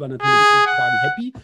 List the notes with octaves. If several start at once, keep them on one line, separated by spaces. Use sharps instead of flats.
G#4
F#5